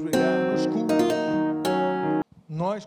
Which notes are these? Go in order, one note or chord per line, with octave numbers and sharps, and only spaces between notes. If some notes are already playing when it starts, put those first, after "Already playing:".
Already playing: D#3
F#3 C4
D#3
A#3 D#4
F4
D#4
D#3
F#3 C#4
D#3